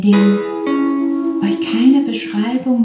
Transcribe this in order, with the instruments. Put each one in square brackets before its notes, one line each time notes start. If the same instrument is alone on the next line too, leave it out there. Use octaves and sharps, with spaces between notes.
[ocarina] E4 [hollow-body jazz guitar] G#4 B4
[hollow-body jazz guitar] C#4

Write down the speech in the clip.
dem euch keine Beschreibung